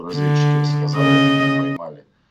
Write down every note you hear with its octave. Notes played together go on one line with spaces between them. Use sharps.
D3
C#3 D#5